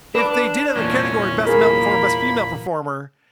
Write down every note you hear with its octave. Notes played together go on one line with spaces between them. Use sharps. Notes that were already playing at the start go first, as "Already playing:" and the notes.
D4 B4 D6
E2 A#2 F#3 C#4
A#3 G#4 A#4 B5